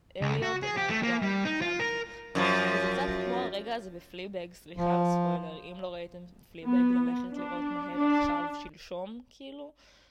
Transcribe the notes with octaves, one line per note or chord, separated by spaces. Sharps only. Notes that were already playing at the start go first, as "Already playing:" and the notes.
C#2
F#4
G#4
G4
A3
A#3
G3
D#4
F4
A#4
F#2 D#3 F3
F3
B3
D4
D4